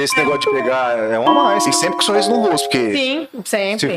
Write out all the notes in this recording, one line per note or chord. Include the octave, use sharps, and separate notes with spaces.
C6 D7
D#4 F4 F5 B5 C#6 G7
G#4 C#5 F5 G5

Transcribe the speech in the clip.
Esse É negócio de pegar é um a mais. E sempre com sorriso no rosto, porque Sim, sempre.